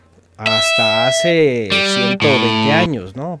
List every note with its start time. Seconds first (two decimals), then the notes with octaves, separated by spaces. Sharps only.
0.47 E5
1.72 G3
2.22 A2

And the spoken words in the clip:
hasta hace 120 años, ¿no?